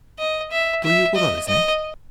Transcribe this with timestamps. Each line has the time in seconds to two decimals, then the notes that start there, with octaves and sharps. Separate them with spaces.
0.19 D#5
0.51 E5
0.84 E5
1.15 D#5
1.48 D#5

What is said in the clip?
ということはですね、